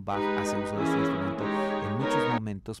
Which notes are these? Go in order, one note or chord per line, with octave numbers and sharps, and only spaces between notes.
G#3 D#4 G4 B4
E3 A#3 C#4 E4 G#4
G#3 D#4 G4 C#5
B3 D#4 A#4 C#5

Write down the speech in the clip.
Bach hace uso de este instrumento en muchos momentos,